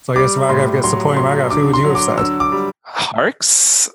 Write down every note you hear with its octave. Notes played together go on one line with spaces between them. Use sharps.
G3 D6
A2 C6
F#3 C6
F#3 C6
D3 D6
C6
F#3
D6
D3 E6
D6
G3